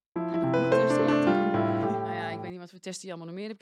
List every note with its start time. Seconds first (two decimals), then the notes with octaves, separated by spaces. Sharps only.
0.16 F3 E4
0.34 E4
0.43 C3
0.54 B4
0.71 A3 C5
0.90 D4
0.99 A3
1.08 D4
1.27 G3 F4
1.54 A2 E4
1.83 A2 G4